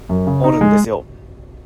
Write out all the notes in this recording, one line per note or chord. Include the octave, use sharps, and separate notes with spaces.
F#2
C#3
D#4
G#3